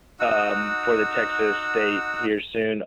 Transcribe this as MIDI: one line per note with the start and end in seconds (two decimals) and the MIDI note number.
0.20 2.26 63
0.20 2.26 66
0.20 2.26 78
0.20 2.26 88